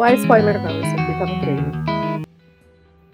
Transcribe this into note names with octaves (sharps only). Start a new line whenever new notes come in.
G#3 C#4
E3
G#2 B3
G#2
G#3 C#4
D#3 E4
E2 F#4
E2
F#3
C#3
D#2
D#2
G#3 E4
D#3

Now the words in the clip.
Não é spoiler, não. Isso aqui tá no trailer.